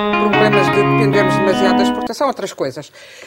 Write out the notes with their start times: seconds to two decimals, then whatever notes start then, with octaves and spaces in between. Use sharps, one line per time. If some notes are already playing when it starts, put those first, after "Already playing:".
Already playing: G#3
0.13 F4
0.33 C#3 D#4 F#4
0.53 F4 G#4
0.67 D#4
0.73 C#3 F4
1.13 G#3 D#4
1.53 B3